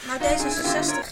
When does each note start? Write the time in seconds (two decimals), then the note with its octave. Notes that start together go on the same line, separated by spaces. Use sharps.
0.20 E2 D#4 F#4 D#5 F5
0.39 C4 D4 G#4
0.51 E4
0.64 G2 D3 B3 E4 F4 G4
0.88 F4 A#4 C#5 D5 A#5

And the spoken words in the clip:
nou D66